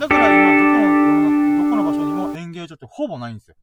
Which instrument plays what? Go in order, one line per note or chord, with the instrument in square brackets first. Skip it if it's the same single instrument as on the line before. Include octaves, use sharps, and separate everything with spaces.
[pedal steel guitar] D4 G4 A4